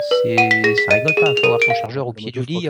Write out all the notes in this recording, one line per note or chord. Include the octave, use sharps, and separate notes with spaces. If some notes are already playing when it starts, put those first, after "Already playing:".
Already playing: D5
B4
F#5 D#7
B6
G#4 A#6
B6
D#5 D#7
D#7
G#4
F7
F7
A#4 D#7
D7
F5